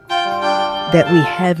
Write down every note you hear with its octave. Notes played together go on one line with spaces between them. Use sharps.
F4 G5
G3
D4 G5
G3
D5
F5
A4 A5
F4